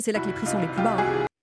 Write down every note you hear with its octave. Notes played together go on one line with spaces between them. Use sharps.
C2 E4 F#4
C3 E3 D#4 F4
C2 F4 G4
F#4 G#4
C3 E3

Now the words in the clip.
C'est là que les prix sont les plus bas. Hein.